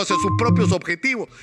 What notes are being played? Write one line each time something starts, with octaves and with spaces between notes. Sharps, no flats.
D#4 C6
G#2
F3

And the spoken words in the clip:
hacia sus propios objetivos.